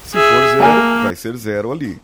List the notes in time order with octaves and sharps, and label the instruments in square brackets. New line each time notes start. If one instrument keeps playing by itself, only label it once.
[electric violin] G#4 E5
[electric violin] A#3 [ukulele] A#4 G#5 A5